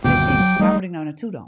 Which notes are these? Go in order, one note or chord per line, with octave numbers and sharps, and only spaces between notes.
G1 D#2 B2 G5 D6
F#3
G3 A3 D#4